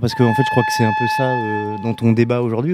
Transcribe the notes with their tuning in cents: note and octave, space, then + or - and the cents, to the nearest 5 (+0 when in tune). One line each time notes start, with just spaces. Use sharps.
A5 -30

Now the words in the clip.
parce qu'en fait, je crois que c'est un peu ça euh, dont on débat aujourd'hui